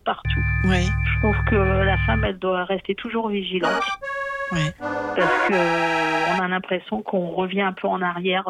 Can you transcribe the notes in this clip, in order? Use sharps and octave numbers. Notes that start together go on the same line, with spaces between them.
C2 G#2 D3
A#3 C#4 A#4 D#5 F#6
G5 D6
C#5
G#2 B3 D4
D#4 F4 F#4 B4 C#5 F5
E5 G5 G#5 A#5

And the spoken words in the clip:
partout. Oui. Je trouve que la femme, elle doit rester toujours vigilante. Oui. Parce que on a l'impression qu'on revient un peu en arrière.